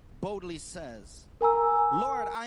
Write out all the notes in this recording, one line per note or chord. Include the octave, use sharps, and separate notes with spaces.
A#4 G#5 A#5 E6